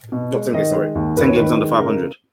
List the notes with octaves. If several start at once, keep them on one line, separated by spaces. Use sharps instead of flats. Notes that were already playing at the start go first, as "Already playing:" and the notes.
B2
G#3
D#3 D#5
G#3
D#2
D#2 B4
C#5
D#3 B4
G#3
C#3 A#4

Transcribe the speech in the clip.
not 10 games sorry 10 games under 500